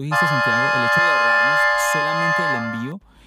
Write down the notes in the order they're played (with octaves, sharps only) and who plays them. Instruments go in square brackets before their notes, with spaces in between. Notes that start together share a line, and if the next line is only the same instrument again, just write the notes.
[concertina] D5 F5 G#5 A5 C6 D#6